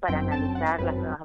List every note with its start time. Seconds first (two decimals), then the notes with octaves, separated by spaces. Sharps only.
0.08 G1 F#2 F#3 C4 G5
0.31 A5
0.55 F#5
0.78 G1 F#2 F#3 C4 B4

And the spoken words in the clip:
para analizar las nuevas